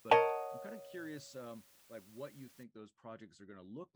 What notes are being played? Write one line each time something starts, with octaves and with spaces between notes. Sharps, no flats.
A#4 C#5 D#5 F#5 A5